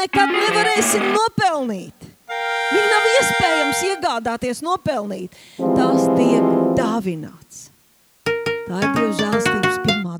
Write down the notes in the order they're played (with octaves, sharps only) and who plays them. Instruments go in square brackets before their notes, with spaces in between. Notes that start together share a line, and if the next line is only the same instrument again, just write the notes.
[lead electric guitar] C#4
F4 G#4
F3 C5
F#5
A2 A#3
G#3 B3
[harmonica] A#4 F5 G5
[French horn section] E3 F3 G3 G#3 C4 F4
[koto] A#4
A#4
C#4
D#4
D5
A#3
F#4
F#4
F5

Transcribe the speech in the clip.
nekad nevarēsim nopelnīt. Viņa nav iespējams iegādāties, nopelnīt. Tās tiek dāvināts. Tā ir Dieva žēlstības pirmā